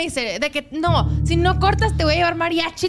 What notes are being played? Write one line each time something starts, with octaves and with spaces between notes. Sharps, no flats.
D2 A2 D3 D#3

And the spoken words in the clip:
dice, de que no, si no cortas te voy a llevar mariachi,